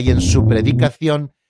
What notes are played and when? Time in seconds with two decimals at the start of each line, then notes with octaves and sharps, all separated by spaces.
0.07 F2
0.18 F2
0.28 A2
0.39 A2
0.71 B2